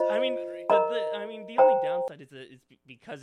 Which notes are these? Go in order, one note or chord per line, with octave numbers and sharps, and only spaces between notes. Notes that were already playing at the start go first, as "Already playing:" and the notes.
Already playing: F4 C5 D#5
A#4 D#5 A#5
C5 G5 A#5